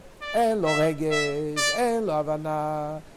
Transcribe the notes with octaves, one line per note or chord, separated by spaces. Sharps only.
D5
E5
E5
D5